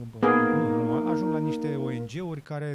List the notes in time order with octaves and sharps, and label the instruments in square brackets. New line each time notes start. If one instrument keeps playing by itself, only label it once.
[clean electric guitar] A#3 [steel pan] B3 G#4 [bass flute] D#4